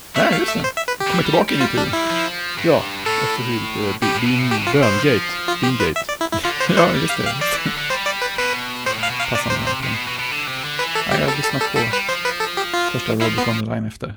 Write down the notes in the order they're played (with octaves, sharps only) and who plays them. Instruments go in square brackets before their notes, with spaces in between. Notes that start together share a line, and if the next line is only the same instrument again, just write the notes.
[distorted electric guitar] A3 [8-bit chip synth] E5
[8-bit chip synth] F5
E5
C5
E5
B4
G4
[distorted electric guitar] D3
E3
G3
G3
[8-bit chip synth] F4
D4
E4
[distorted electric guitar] F3
G2
[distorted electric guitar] A2 [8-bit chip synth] A4
[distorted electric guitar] A2 [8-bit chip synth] G4
[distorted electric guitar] A2
B2
A2
[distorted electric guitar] B2 [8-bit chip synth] G4
[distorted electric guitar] C3 [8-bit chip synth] F4
[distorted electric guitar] B2
[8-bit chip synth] C5
[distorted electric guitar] F3
[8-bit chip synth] F4
G4
B4
E5
D5
E4
E4
[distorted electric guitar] D3 [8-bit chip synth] F4
[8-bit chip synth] C5
[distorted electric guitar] D3
[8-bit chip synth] C5
[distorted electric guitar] G3
[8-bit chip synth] F5
F5
[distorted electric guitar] F3 [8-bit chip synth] D5
[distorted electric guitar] E3
D3
D3
[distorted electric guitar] G3 [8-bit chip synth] C5
[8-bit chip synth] D5
B4
[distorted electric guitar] B2 [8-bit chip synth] B4
[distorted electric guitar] A2 [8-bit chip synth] C5
[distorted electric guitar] A2 [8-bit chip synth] F5
[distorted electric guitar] B2
[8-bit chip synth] F5
[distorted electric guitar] C3
[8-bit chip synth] D5
C5
C5
[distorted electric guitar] C3
B2
B2
B2
D3
C3
D3
[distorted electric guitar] E3 [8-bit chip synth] B4
[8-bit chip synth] A4
G4
[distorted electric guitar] G3 [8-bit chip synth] A4
[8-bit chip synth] A4
A4
[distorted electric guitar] G3 [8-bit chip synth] A4
[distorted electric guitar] G3 [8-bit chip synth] B4
[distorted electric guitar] F3 [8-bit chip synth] C5
[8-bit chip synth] B4
A4
G4
F4
[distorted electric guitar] F3 [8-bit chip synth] E4
[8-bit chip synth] B3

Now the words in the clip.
Nej, just det. Kommit tillbaka in i tiden. Ja, efter sin äh, bin, böngate. Beangate. ja, just det, just det. Passande namn på den. Ja, jag har lyssnat på första Roderick on the line efter.